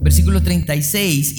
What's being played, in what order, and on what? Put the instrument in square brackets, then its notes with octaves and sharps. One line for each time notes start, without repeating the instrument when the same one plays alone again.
[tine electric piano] D#2